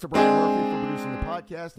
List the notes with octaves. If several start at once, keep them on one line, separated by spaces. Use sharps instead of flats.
G#3 C4 D4 G#4